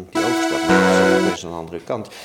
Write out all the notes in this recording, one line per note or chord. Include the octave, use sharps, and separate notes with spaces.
E4 F#5
F#2 F#3 B4